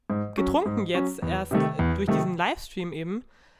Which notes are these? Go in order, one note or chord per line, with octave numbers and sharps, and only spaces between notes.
G#2
F#3 C#4
G#2
F#3 C#4
E2
C3 D#3 A3
E2
C3 D#3 A3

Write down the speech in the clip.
getrunken jetzt erst äh, durch diesen Livestream eben.